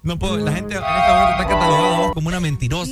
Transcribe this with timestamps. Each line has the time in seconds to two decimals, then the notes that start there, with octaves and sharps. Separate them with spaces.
0.21 G#2 G#3
0.82 E5 F5 G5 C#6 D#6
1.45 G2 E5 A5 B5